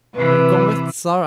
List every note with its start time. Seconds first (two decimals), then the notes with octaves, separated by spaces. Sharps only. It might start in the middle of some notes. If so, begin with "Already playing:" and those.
0.14 C3 E3 B4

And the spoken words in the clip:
un convertisseur.